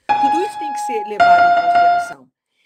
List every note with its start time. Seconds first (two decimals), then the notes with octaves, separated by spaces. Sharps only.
0.09 G#5
1.20 F5
1.38 F5
1.57 F5
1.75 F5